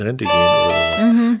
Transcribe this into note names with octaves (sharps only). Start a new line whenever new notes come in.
D5 A5
E5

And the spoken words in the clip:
Rente gehen oder sowas. Mhm.